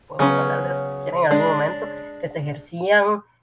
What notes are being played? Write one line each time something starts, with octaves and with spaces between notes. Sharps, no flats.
C#3 F#3 B3 C#4
G#3 D4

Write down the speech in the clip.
Podemos hablar de eso si quieren en algún momento que se ejercían